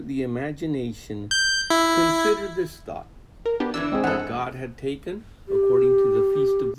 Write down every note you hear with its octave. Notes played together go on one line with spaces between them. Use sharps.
G6
E4
A#4
B3 D4 G4
D3 E3 D4 E6
G#3 C4 G#4
E3 A4 F#5
G4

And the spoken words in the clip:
the Imagination. Consider this thought that God had taken, according to the Feast of